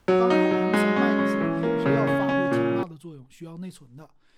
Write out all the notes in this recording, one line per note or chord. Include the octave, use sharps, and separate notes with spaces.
F#3
D#4
F#3
G#3
C#4
C#4
E3
A#3
C#3
C#4
C#4
A#2